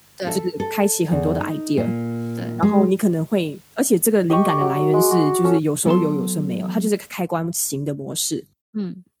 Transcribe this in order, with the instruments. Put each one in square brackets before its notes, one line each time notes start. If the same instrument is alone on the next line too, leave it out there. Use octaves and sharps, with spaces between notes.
[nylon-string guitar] A4
A4
E2
D#4
A#2
G#3
[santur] G4 D#5 G5 C#6
D6
F#3
G#3
F#4
C#4 A4
[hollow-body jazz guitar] F#3 B3 A4 A5 C6